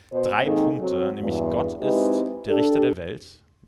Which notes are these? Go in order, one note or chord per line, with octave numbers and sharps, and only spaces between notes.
B2 C5
G#2 D#3 A#3 C4 G#4 A4
F#3 C4
E2 G2
G#3 C4 D#4 E4 G4 B4
D4 G4 A4